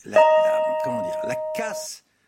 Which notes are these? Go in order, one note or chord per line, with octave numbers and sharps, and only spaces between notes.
D#5 A#5